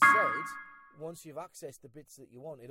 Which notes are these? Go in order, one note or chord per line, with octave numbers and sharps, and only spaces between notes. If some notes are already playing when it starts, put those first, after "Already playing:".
C#6 D#6 F6 G#6 C7